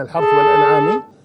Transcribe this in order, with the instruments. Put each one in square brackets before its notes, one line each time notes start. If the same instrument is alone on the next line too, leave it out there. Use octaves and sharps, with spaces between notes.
[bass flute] G#4 [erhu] A4